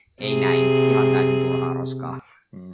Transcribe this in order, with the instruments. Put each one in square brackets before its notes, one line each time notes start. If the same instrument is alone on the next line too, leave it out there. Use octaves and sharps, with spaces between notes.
[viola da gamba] C3 G#4